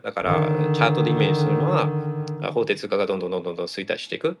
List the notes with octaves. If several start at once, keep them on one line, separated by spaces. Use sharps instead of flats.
D3 D#3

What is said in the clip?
だからチャートでイメージするのは法定通貨がどんどんどんどんどん衰退していく。